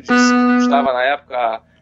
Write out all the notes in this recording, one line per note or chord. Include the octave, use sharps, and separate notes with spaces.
B3